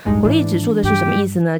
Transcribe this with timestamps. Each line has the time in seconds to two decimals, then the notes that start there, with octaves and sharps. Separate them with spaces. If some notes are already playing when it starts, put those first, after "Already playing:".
0.05 A1 D2 G2 G#3 D#4
0.25 G#2 E3 D4
0.83 G2 G4